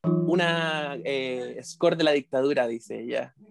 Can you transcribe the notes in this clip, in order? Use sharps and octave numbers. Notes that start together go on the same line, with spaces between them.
E3 F#3 D#4 F4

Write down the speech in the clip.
una eh, score de la dictadura, dice ella.